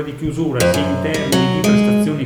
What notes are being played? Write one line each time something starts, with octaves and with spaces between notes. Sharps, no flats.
F2
F#2
G3
F#3
G#3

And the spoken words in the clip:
e di chiusura, sia in termini di prestazioni